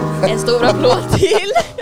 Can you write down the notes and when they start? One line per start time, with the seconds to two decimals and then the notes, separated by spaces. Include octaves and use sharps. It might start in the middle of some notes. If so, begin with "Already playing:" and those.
Already playing: D#2 D#3 G#3 B3 D#4
0.61 B1 B2 G#3 D#4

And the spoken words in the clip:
En stor applåd till